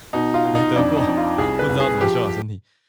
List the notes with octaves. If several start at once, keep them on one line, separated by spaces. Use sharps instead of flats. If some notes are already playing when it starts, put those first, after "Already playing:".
B2 D#4
F4
B2
D#4
F2 D4
D#4
F2
F4
C2 G#4
B4
C2
G#4
F3 G4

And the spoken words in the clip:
没得过，不知道怎么休养身体。”